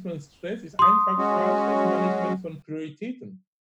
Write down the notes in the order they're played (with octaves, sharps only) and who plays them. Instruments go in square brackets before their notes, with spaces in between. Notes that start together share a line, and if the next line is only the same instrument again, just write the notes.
[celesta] C6 D#6
[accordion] G#3 C#4 F#4